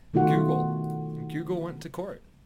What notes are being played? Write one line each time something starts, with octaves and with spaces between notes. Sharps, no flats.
B2 D#3 A3 F4 F#4 F#5